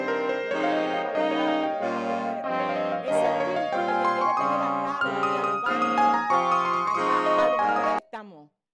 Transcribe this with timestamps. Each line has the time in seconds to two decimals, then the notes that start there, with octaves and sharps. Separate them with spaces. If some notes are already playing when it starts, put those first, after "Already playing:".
Already playing: G2 D#3 G3 C4 C5
0.08 A#4
0.29 C5
0.51 C3 F3 G#3 D#4 C#5
0.63 F5
0.72 D#5
0.86 G5
0.94 F5
1.15 C#3 G3 A#3 D#4 D#5
1.31 C#5
1.39 G5
1.47 F5
1.63 G5
1.80 A#2 G3 A#3 C#4 F4
2.44 G2 F3 C4 D#5
2.60 C#5
2.69 F5
2.76 D#5
2.92 F5
3.08 G2 D#3 A#3 D#5
3.24 C#5
3.40 C#5
3.56 F5
3.72 A#2 G3 C4 F4 G5
3.88 G#5
4.05 C6
4.21 C#6
4.36 C#3 G3 C4 D#6
5.01 C#3 G3 C4 F6
5.23 D#6
5.44 D#6
5.65 G#2 F3 A#3 C#4 F6
5.82 D#6
5.98 G#5
6.14 A#5
6.30 C3 F3 C4 F4 C#6
6.52 D#6
6.65 C6
6.74 C#6
6.87 C#6
6.94 F3 G#3 C4 D#4 D#6
7.11 C#6
7.26 D#5
7.38 D#5
7.42 F5
7.59 G#2 G3 A#3 G#5
7.69 F6
7.76 D#6
7.84 C#6